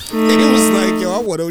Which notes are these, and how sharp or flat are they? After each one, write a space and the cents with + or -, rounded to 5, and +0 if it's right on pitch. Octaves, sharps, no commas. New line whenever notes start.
A3 +10 D#4 -5